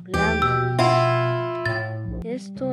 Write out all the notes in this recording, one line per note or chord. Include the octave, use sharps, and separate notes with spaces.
D#2 E3 G4
B2 E6
E4 F4 E5 F#5
A2 A6
A#1